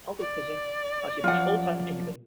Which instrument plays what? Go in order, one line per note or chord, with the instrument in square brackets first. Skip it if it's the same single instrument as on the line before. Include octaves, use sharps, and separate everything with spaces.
[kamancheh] D5
[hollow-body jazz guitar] F#2 F3 [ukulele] F4 F#5